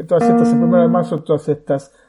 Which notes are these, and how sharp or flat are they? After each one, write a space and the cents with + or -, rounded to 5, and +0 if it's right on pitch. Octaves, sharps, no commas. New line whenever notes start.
A#3 +10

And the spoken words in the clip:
Todas estas el primero de marzo, todas estas